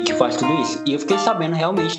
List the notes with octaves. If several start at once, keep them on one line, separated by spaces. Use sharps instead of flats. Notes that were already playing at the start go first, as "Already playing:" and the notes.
Already playing: F4
D#4
F4 A#4 F5
D5 F5 A5
A4 A5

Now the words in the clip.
que faz tudo isso. E eu fiquei sabendo realmente